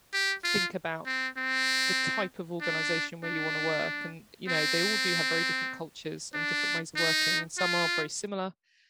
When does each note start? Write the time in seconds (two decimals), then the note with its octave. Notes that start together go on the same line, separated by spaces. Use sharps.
0.13 G4
0.44 F4
1.06 C4
1.37 C4
2.62 D4
3.24 D4
4.48 C4
6.34 D4
6.96 D#4
7.58 F4